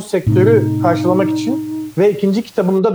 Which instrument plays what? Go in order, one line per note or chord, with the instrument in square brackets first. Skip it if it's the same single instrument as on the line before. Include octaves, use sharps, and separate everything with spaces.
[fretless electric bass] A2 C3 [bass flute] D#4